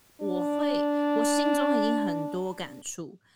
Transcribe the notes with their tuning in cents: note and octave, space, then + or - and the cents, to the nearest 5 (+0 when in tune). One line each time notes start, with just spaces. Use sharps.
D4 -10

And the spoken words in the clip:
我会我心中已经很多感触，